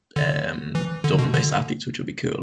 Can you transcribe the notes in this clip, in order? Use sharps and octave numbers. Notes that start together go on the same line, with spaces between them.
D3
E3
D3
B2
D3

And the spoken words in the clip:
um, Dublin-based athletes, which would be cool.